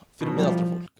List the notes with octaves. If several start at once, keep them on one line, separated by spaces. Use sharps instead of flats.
B2
F#3
G3
F3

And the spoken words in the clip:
fyrir miðaldra fólk.